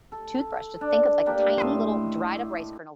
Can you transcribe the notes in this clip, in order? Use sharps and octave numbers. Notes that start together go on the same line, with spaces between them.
A4
D4
A#3 D4 G4
A2 D#5 E5 C6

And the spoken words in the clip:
toothbrush. Just think of like a tiny little dried up rice kernel.